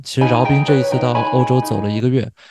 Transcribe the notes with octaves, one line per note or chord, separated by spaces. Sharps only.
D#4 G#5 B5
G#4 G5 A#5
B4 C#5
D#4 G5 A#5
D#4 G#5 B5
G#4
D#4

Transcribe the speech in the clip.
其实饶斌这一次到欧洲走了一个月，